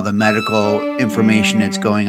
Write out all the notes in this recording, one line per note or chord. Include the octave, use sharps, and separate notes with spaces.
E6
D4
G3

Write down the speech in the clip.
the medical information that's going